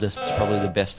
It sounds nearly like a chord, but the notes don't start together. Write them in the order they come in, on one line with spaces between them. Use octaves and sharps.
C4 B3 D3 A3 B2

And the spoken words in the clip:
this, it's probably the best